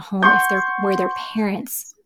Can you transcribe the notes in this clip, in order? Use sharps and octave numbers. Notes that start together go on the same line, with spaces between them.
F#5 C6 C#6 G6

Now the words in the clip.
home if they're where their parents